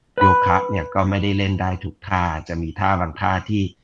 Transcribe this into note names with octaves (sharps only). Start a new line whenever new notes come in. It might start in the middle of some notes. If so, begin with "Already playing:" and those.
B4 B5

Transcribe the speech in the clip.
โยคะเนี่ยก็ไม่ได้เล่นได้ทุกท่าจะมีท่าบางท่าที่